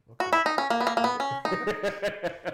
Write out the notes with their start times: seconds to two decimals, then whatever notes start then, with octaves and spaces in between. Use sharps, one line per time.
0.20 F#4
0.33 E4
0.46 D#4
0.58 C#4
0.70 A#3
0.81 B3
0.87 A#3
0.97 A#3
1.04 B3
1.20 C#4
1.45 D#4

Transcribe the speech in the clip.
Okay, ich verstehe. Ja. Ja.